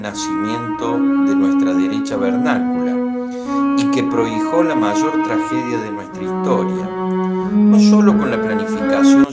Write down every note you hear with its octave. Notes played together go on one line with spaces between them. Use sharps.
D#4
C#4
B3
C#4
D#4
F#3
F#3
G#3
A3
C#4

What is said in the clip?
nacimiento de nuestra derecha vernácula y que prohijó la mayor tragedia de nuestra historia, no solo con la planificación